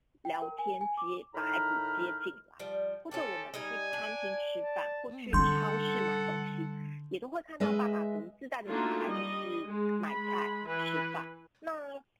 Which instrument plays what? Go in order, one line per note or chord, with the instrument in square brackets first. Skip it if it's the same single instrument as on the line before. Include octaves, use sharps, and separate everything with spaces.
[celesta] G5
A#4
G#5
G#5
D6
[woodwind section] A2 D#3 D#4 A#5 B5 F6
[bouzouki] F3 G3
[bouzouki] C#4 F4 G4 [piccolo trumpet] A4
[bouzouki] G3 D#4 D#5 [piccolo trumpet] G#5
[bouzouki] D4
[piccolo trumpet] A5
[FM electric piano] D3 [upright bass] G3 C#4 [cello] A4 F#5 [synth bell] C6 G6
[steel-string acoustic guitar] G#3 B4 D#5 E5
[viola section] A3 A#3 D4 D#4 F4 F#4
G3 D#5
G#3
G#3 B5
E3 B4